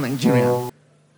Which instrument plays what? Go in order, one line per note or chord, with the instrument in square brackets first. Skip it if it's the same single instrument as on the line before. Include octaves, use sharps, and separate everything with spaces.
[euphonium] B2